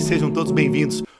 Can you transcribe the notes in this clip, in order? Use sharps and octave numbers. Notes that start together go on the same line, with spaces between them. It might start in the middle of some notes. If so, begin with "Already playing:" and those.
Already playing: D#3 F#3 A3
D#3 F#3 A3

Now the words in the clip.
Sejam todos bem-vindos.